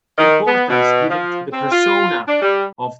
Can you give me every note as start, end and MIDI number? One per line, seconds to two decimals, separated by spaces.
0.17 0.37 51
0.46 0.63 59
0.69 1.04 47
1.09 1.39 53
1.52 1.69 60
1.71 2.18 65
2.27 2.38 62
2.42 2.63 55